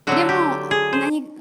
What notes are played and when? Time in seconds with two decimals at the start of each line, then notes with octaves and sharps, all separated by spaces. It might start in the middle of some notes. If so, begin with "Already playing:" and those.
0.07 D3 F#3 A3 F#4
0.29 G4
0.71 G#4
0.93 C5